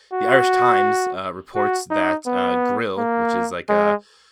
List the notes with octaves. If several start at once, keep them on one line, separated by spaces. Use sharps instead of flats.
F#4
F#4
D#4
B3
A#3
G#3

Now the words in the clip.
The Irish Times uh, reports that uh, Grille, which is like a